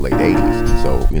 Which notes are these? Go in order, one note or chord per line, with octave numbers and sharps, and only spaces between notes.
A#2
D#3
A#2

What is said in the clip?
late '80s. So you